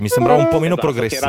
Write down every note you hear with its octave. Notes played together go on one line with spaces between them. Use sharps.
B4
F4
B3
E4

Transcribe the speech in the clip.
Mi sembrava un po' meno esatto, progressista.